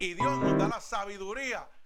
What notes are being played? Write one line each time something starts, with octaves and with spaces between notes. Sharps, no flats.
C3 B5
D#3 G3 C4 E4